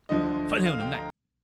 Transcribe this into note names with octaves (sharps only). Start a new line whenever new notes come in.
D2 D3 F3 D#5
F5
G5
A#5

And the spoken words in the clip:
非常有能耐。